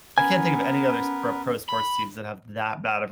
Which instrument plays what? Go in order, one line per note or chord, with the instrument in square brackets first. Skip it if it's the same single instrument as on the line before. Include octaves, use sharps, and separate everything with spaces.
[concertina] B3 A#4 B4 [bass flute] C#4 [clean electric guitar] G#5
[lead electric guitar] B5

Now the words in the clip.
i can't think of any other sp- pro sports teams that have that bad of